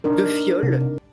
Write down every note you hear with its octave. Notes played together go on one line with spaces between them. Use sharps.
D4 D#4 A#4
C3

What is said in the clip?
de fiole.